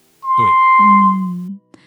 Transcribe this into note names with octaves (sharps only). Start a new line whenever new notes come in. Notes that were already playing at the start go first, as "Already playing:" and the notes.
C6